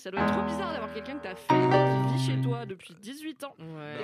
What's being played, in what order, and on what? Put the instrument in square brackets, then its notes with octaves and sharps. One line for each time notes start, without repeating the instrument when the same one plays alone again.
[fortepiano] E2 G#3
[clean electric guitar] C3 A#5 [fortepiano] F#3 D#4
[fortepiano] G4 D5